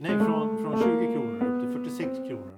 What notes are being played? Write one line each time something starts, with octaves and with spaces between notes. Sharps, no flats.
G#3
A3
A3
A#3
B3
C4